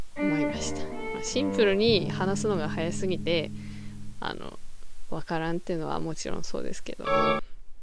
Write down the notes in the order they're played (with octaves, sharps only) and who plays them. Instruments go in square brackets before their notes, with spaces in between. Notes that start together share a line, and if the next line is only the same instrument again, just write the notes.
[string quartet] D4
D#2
A4
G2
[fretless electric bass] G#2 D3 G#3
[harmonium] D2 D#3 A4 [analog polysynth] C#5 D6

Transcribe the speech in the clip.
思いました。まあ、シンプルに話すのが早すぎて、あの、わからんっていうのはもちろんそうですけど。